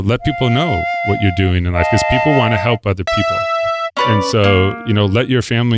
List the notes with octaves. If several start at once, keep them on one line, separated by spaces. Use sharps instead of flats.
F5
D#5 F5 A5
E5
C#4 B4 D5
A#3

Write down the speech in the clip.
let people know what you're doing in life because people want to help other people. And so, you know, let your family